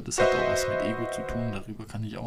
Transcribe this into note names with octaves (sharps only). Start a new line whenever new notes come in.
F#4 B4 C5 D#5 E5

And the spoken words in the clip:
das hat auch was mit Ego zu tun, darüber kann ich auch